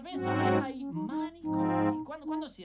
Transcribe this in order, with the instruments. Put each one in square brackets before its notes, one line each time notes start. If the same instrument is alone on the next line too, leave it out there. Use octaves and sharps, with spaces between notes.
[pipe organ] G#2 F#3 C4 F#4 [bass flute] C#4
[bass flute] D#4
C#4
C#4
D#4
D#4
[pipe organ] G#2 F3 C4 [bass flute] D#4
[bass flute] D#4